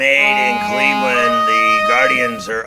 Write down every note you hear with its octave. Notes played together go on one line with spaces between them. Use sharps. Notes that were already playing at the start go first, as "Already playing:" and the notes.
G#3
G#3
D#5